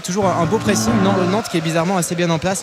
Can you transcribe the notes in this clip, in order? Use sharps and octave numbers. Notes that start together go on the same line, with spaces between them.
A#1
A#1
A2
A#1
G3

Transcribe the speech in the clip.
Toujours un beau pressing. Nantes qui est bizarrement assez bien en place.